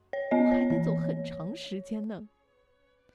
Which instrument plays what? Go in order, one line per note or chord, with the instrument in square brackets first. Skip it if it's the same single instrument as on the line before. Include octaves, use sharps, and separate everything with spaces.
[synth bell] C#5
B3 D#5
C#5
E3